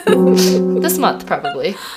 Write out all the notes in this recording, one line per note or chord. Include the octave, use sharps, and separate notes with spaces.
F#3 C4